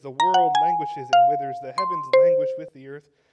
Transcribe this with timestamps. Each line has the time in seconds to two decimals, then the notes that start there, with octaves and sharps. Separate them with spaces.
0.20 A#5
0.34 F#5
0.55 G#5
1.13 F5
1.78 C6
2.13 C5